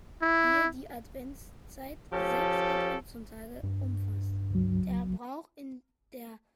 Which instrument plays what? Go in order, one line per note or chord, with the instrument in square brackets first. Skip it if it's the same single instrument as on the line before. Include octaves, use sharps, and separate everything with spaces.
[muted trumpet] E4
[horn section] F3 C#4 G4 A4
[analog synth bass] G2
[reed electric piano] C#2 F#3